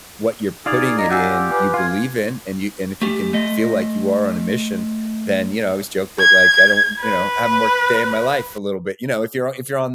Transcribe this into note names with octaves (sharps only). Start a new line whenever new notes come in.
D#4 F4 G#4 D5 F5
D#5 A#5
G4 F#5 G#5 E6 F#6
B4 G#5 D6
F4 F5 G#6
A3 G4
A3 D#5
G#6
B4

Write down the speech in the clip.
what you're putting it in you believe in and you and if you can feel like you are on a mission then you know i always joke that like i don't you know I haven't worked a day in my life a little bit you know if you're if you're on